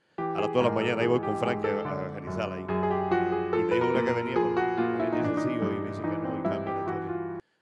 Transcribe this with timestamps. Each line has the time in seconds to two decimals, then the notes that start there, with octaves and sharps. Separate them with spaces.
0.18 E3 G4
0.39 G#4
0.61 G#2 A#4
0.81 A4
1.01 E3 G#4
1.23 G4
1.44 G#2 G#4
1.64 A4
1.85 D3 D5
2.27 F#2
2.69 F#2 G#4
2.83 G#4
2.91 G4
3.11 F3 F#4
3.32 G#4
3.53 F3 A4
3.71 B4
3.81 A#4
3.94 A#2
4.08 A#4
4.36 F3 G#4
4.57 F#4
4.77 A#2 F4
5.00 E4
5.13 D#4
5.19 E3
5.25 D4
5.37 D#4
5.62 G2
6.04 E3 D#4
6.24 C4
6.45 G2 E4
6.67 G4
6.87 E3 F#4
7.09 F4